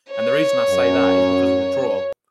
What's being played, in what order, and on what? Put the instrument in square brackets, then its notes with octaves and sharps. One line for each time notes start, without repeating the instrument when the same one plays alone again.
[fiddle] C#5
[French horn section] F#2